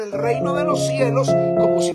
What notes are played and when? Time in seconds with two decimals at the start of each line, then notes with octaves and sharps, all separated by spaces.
0.12 C#3 D5
0.24 F5
0.34 E5
0.41 F3
0.55 D#5
0.70 C#3
0.77 D#5
0.99 C#3
1.28 F3 E5
1.57 F3 E5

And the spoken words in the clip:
el reino de los cielos como si